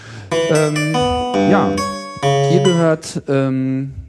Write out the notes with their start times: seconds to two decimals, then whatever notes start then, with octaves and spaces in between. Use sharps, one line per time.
0.32 E3
0.55 E5
0.76 D5
0.94 B3
1.34 G2
1.78 C#5
2.23 C#3
2.65 B5